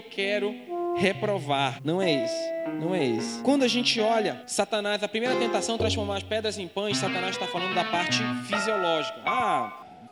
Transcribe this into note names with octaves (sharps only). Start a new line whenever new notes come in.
B3
F4
C3
E4
D#3
G#4
A#2
C#3
B3
G#3 C4 F4 G4 C5
F#2
C3
A#3
B4
F#4
A3
D#4
B2
D#5 E5 A5 E6 F6
F#5 C6 D6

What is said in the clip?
quero reprovar. Não é esse. Não é esse. Quando a gente olha, Satanás, a primeira tentação transformar as pedras em pães, Satanás está falando da parte fisiológica. Ah,